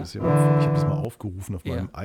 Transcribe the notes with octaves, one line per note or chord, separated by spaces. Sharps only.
D3 E3